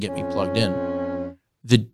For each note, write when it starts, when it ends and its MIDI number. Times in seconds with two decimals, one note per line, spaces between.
0.08 1.27 41
0.08 1.27 61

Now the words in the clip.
get me plugged in. The